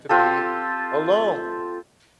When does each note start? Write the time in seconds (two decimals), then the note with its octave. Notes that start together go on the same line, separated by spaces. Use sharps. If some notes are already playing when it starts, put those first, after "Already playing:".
0.09 C4 F4 G4 A4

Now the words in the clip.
to be alone.